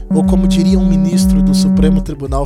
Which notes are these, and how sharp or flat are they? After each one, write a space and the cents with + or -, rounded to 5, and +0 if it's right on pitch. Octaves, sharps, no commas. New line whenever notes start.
F#3 +45
F#3 +40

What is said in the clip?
ou como diria um ministro do Supremo Tribunal